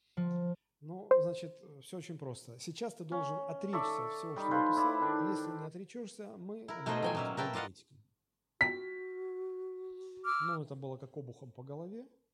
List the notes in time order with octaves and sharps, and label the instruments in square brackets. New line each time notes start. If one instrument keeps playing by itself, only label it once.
[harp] F3
[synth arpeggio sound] C5
[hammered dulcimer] C#4
A4 D5 E5 C#6
G3 D#4
F4 A4 B4 C5
E4 D5 A5
D#3 D4
[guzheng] E4 A#4
B2 A3 D#4 G#4 C5 D#5
F#3 G5 G#5
A#2 C#4 E5
A#4 B4 E5 G5 A5 C6
F4 D5 D#5 F5 F#5
[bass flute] F#4 [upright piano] B6
[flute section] D6 E6 F6